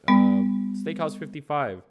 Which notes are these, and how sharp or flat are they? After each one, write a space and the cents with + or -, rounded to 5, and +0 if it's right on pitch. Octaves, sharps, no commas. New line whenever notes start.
G3 +35 B3 +20